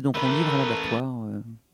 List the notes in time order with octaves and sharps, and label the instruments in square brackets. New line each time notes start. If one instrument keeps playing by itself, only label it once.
[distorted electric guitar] A3 B4 [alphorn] A#4